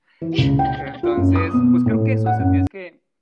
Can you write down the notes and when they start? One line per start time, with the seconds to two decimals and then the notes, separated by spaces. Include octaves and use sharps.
0.22 E3
0.38 C#2
0.59 G5
1.03 F4
1.17 F#2
1.35 D#6
1.53 B2
1.86 A2
2.26 F#5
2.39 F#2